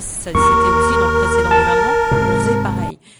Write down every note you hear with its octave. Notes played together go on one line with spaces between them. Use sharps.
D#2 A#4 C#6
A5
G#2 C3